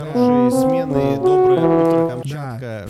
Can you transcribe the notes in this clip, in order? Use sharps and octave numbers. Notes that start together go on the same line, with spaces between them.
B3
C4
C#3
F#4
E3